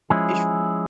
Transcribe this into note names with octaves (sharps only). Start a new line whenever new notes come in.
F3 G#3 C#4 E4 G#4